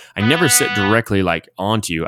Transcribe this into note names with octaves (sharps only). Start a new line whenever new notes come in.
B3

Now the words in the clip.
I never sit directly like onto you.